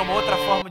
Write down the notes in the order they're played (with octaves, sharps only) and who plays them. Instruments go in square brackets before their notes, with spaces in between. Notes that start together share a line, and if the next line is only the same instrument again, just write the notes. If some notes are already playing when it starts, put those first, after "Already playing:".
Already playing: [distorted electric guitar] D3
[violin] C5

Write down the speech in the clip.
uma outra forma